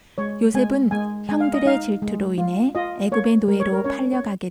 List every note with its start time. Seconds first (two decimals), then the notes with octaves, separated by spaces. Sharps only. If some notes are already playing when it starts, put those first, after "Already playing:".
0.18 G#3 C#5
0.54 G#3 G#5
0.91 G#3 G#5
1.29 G#3 G#5
1.40 F5
1.54 D#5
1.66 D#4 F5
2.02 G#3
2.38 F4
2.75 F4 D#5
3.12 A#3 C#5
3.48 G#3 A#4
3.60 C#5
3.72 A#4
3.84 C#4 C#5
4.13 C#5